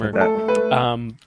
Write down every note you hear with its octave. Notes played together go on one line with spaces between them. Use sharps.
A3
A4
A3
B4
A3